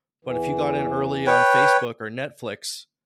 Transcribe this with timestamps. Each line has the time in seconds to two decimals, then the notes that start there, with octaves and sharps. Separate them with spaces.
0.25 E2 E3
1.27 B4 C#5 G5